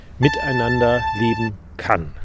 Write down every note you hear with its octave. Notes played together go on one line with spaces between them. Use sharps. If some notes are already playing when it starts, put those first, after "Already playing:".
A5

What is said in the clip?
miteinander leben kann.